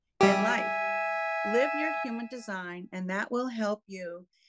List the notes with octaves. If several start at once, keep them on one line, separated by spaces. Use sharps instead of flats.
G3 G4 E5 G#5